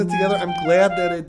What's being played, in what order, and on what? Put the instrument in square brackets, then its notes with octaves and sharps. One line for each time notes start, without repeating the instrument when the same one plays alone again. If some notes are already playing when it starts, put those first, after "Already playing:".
Already playing: [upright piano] F3
[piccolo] G#5
G5
G5
F5
F5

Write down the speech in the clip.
it together. I'm glad that it